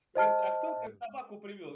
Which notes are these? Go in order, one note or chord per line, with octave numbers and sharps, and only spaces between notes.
C5 D#5 A5 F6